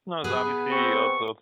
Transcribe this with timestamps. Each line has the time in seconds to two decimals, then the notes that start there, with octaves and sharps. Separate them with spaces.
0.24 B3 G#4 B4 G#5
0.71 C4 C#6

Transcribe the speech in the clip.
No závisí od, od